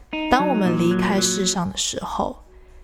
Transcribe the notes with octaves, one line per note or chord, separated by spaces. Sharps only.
D#4
F#3
A#2
F#3
F#3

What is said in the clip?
当我们离开世上的时候，